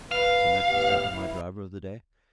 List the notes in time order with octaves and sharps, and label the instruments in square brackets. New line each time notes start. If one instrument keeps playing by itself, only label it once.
[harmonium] B4 [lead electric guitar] F5
[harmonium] A2 B3 G4
E4